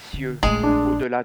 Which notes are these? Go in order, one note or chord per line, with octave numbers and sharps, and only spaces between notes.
D3
A#1 G#3 A3 G#4
D4